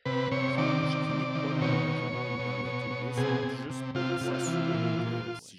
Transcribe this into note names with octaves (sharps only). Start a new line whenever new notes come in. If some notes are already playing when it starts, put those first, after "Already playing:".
C3 B4
C3 C#5
D#3 D5
C3
C3
D#3
B2 C#5
B2
B2
B2
B2
B2
C3 G#4
C3
C3
C3 F4
C3
F4
E3
A#2
A#2